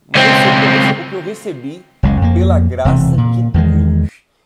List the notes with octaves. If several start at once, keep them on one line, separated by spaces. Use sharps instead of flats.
C#2 C4
F#1 C#2 G#3
F2 A#3
E1 C3 E3
A#2
E2 D#3 G#3